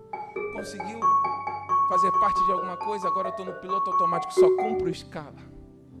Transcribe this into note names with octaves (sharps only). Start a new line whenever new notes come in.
G#5
G#4
C#5
G#5
C#6
G#5
G#5
C#6
C#6
C#6
C#6
C5
A5
C#6
E5
C5
C#6
C#6
F#5
F#4
F#5